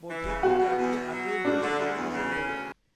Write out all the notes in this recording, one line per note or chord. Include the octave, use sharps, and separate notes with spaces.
E3
C#3
E2 F#4
B2
E2
B2
F#3
F#4
D2 D4
D3
D2
E2
C#3
C#4
D2